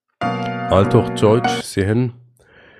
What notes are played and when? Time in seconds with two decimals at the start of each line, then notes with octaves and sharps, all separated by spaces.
0.21 B2 F#3 A#3 F5
0.83 B2 F#3 A#3
1.44 A#3 F#5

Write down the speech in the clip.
Althochdeutsch sehen,